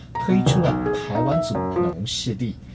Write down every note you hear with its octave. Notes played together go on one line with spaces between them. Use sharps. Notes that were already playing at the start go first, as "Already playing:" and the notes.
A#5
B2
E1
B1
G#4
D#4
E5
F#2
F3